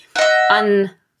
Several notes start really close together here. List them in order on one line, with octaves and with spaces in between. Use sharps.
F#5 D#5 E5